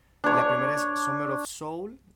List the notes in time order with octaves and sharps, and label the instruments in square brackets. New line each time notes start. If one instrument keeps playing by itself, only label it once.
[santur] D4 C#5